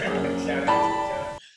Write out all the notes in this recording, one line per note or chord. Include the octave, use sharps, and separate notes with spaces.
A#1 F#2
D5 G5 A5 B5